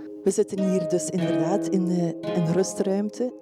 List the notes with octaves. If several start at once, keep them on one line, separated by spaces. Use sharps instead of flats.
D#4
E3 C#5 D#5 G5
F3 G#3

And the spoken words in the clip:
We zitten hier dus inderdaad in een rustruimte.